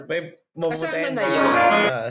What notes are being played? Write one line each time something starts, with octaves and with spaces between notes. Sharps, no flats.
C#3 C#4
F2 G#2 C#4 D#5
A#3 D4 F4
F2 G#3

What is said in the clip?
May Kasama na yon. Ah.